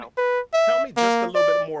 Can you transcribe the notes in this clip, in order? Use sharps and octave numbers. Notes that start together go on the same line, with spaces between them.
B4
E5
A#3
D5